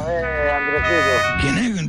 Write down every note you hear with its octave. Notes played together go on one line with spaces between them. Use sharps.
B3
D#5
F#4